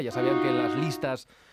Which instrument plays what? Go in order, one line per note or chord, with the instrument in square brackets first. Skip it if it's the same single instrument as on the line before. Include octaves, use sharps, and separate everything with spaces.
[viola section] D#4 F4 F#4